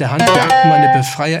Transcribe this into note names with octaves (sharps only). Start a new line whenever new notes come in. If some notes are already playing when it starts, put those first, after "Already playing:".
A#3
F#3
B3
E3
C4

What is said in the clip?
der Hand jagten meine Befreier